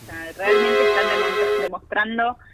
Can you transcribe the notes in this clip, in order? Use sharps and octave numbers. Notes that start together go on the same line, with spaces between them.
F#4 G#4 C5 E5